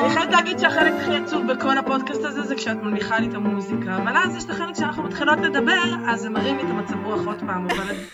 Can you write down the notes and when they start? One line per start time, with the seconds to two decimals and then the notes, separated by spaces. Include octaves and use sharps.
0.01 A2 E4 E5
0.28 G3
0.53 A2
0.76 E5
0.80 G3 F4 F5
1.06 A2 F4 F5
1.33 G3 F4 F5
1.59 A2 E4 E5
1.86 G3 C4 C5
2.12 A2 A3 A4
2.39 G3
2.66 A2
2.92 G3
3.18 A#2
3.45 G3
3.71 A#2
3.97 G3 G4
4.24 A#2
4.51 G3
4.78 A#2 G3 G4
4.97 F3 F4
5.04 G3
5.18 E4
5.30 A#2
5.37 G3 G4
5.56 G3 A#3 A#4
5.83 A#2
6.10 G3
6.36 G2 G3 G4
6.62 F3
6.89 G2
7.15 F3 F4
7.42 G2
7.68 F3
7.90 D4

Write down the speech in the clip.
אני חייבת להגיד שהחלק הכי עצוב בכל הפודקאסט הזה זה כשאת מנמיכה לי את המוזיקה, אבל אז יש את החלק שאנחנו מתחילות לדבר, אז זה מרים לי את המצב רוח עוד פעם, אבל